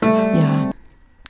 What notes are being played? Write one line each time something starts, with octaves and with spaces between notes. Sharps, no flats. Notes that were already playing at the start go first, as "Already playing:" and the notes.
G3 A3
G3
C4
C4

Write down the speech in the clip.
ja,